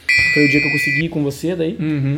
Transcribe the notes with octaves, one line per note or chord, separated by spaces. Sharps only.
B6 C7 D7 D#7